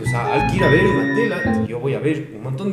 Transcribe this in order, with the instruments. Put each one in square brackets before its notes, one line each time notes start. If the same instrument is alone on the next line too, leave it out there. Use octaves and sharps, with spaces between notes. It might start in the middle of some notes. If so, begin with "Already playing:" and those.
[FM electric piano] B1 [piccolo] B6
[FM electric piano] G#4 A5 [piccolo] G#5
[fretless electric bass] A1 C3
[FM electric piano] B5 A6 [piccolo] A#6
[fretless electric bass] C#3
[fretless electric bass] F#2 A#3 [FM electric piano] A2 C4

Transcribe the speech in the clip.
O sea, al que ir a ver una tela, yo voy a ver un montón